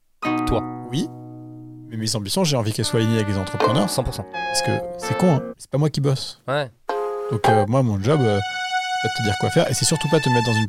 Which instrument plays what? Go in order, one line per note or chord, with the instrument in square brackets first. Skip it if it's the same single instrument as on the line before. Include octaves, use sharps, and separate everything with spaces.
[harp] B2 D#4 B5 D#6
[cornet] D4
[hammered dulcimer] F#2 F#4 F#5 [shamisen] A3 D#4 C5
[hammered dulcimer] F3 [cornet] G#5
[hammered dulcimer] A#2 C4 [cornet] A4
[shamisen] F3 [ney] G#4
[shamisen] G4 G#4 G5 [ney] C5
[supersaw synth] F#5
A5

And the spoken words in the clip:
Oui. Mais mes ambitions, j'ai envie qu'elles soient alignées avec les entrepreneurs. 100%. Parce que c'est con, hein. C'est pas moi qui bosse. Ouais. Donc, euh, moi, mon job, euh, c'est pas de te dire quoi faire, et c'est surtout pas te mettre dans une